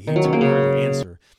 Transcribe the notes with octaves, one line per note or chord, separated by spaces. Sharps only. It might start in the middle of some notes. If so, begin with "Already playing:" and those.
D#3
F#3
C#4
A#3
C#3